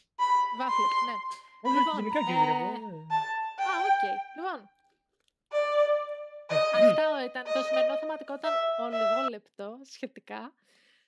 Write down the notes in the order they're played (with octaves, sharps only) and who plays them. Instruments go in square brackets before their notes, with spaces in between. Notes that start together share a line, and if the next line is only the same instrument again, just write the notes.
[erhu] B5
C6
B5
A#5
A5
G5
D5
D#5
D#5
E5
E5